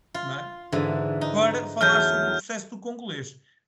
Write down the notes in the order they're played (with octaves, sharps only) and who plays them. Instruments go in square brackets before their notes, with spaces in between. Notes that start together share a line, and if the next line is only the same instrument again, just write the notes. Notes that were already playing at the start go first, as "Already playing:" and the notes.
[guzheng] F4
G#2 D3 E3
D#4
[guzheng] E2 F#3 A3 [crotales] F6 G6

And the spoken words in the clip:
não é? para falar sobre o processo do congolês.